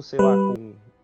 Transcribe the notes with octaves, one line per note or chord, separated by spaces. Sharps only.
G3 B4